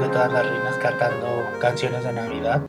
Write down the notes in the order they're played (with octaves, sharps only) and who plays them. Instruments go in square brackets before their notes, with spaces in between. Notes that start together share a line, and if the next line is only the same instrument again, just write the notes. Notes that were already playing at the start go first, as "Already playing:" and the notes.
Already playing: [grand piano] C#3 F3 G#3 C4
[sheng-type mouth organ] C5
C5
[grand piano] G2 G3 A#3 F4 G#4 [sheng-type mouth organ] C#5
[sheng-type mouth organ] C#5
C5
A#4
[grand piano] E2 E3 G#3 C#4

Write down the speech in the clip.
de todas las reinas cantando canciones de Navidad.